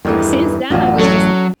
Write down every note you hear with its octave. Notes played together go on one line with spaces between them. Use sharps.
E2 G2 D#3 E3 A3
A1 F#2 D4 F4 F#4
F#3 C#4 A4